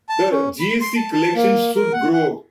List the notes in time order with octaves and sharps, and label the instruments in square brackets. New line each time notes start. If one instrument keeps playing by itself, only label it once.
[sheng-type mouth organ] A5
C#4
B5
C6
A5
A5
A#3
A#4
F#5
F#5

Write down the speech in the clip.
the GST collections should grow